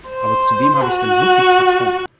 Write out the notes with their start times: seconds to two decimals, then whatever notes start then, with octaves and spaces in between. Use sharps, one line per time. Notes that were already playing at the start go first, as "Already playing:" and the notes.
0.09 C5
0.82 F#4